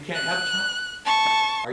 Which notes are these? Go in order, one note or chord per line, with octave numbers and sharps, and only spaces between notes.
F#6
A5 C#6